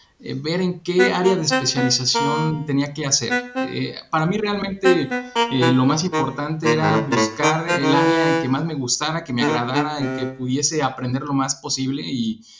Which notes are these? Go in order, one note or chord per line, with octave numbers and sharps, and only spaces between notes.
B3
A#3
C4
B3
A#3
B3
C4
C4
B3
A#3
E3
D#3
D#3
A#2
G#2
A2
A#2
A2
D#3
F3
D#3
E3
D3
D#3
D3
C3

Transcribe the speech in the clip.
eh, ver en qué área de especialización tenía que hacer. Eh, para mí realmente eh, lo más importante era buscar el área en que más me gustara, que me agradara y que pudiese aprender lo más posible y,